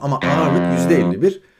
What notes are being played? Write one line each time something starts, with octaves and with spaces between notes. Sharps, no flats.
F2